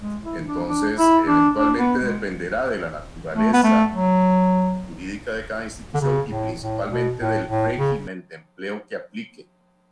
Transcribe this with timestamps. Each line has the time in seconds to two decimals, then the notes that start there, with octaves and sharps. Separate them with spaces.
0.01 G#3
0.24 E4
0.46 D4
0.68 D4
0.98 E4
1.28 D4
1.57 D4
1.79 B3
2.01 G#3
3.34 A3
3.53 B3
3.63 A3
3.93 F#3
5.94 D3
6.00 C#3
6.29 A2
6.60 A2
6.89 B2
7.18 A2
7.47 A2
7.77 C#3